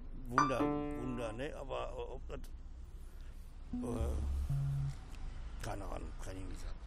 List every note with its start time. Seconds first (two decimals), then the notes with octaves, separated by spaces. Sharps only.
0.38 D6
0.60 D3
3.73 B3
4.00 C#2
4.49 C#3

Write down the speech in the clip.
Wunder, Wunder, ne? Aber ob das. Äh, keine Ahnung, kann ich nicht sagen.